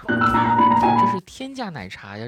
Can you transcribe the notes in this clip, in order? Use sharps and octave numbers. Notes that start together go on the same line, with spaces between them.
A#2 F#6
E6
A#2 A#5
A#5
A#2 B5
A#5
A#2 G#5
B5